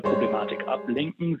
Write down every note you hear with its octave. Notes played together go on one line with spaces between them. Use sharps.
G3 G#3 C5 C#5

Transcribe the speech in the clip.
Problematik ablenken.